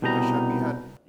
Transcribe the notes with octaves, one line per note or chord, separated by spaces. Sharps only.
C2 B2 G3 D#4 F4 A#5